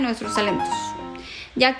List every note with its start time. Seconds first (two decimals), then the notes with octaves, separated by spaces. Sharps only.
0.24 G#2 E6
0.36 C6
0.48 F3 C4 A#5
0.59 G#5
0.71 G#2 A#5
0.95 F3 C4